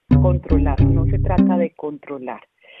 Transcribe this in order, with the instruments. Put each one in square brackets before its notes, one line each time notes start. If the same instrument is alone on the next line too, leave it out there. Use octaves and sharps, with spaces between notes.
[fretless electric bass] D#2 C#3 B3
D1 D2 C#4
D1 G2 C3 C#4
G3 C4